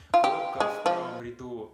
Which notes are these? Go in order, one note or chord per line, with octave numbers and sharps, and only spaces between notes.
F4
G4
G#3
F3